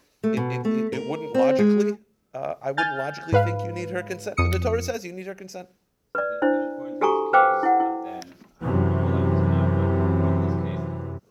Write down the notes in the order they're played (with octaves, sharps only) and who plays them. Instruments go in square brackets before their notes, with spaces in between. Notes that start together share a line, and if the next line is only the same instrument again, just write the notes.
[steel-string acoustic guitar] A3
B2
A3
A#4
C4
G#3
[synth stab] G#5 F6 G6 A6
G#2 B4 F5
F2 D#6 C#7
[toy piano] B4 D5
D4 E4 C5
F#4 G4 A4 G#5 A#5 C#6
B4 C5 F5 G5 D6
E4 F#5
E4
[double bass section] F#2 C3 E3